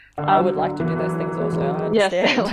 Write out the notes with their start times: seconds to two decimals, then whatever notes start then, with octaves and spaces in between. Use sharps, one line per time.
0.18 D3
0.38 F#3
0.59 D3
0.80 E3
0.99 F#3
1.40 G#3
1.53 E3
1.61 F#3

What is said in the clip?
I Um, would like to do those things also. I understand.